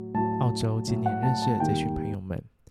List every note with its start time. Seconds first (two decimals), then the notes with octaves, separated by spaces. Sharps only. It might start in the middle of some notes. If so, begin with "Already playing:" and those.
Already playing: A2 F#3
0.14 A2 F#3 A5
0.87 A2 F#3
1.06 F#5
1.23 A5
1.42 A5
1.59 D#2 D#3 G3 G5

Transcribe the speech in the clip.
澳洲今年认识的这群朋友们。